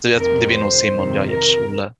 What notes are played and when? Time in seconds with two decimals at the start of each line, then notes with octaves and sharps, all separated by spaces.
0.15 F2 C3 D#3 A#4
0.52 C5
0.89 F2 C3 D#3
1.25 A#4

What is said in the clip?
det, det blir nog Simon Jajic, Olle